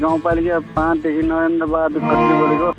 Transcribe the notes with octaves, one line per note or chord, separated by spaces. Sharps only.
D#3 A#3 F4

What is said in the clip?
गाउँपालिका पाँचदेखि नरेन्द्र बहादुर खत्री बोलेको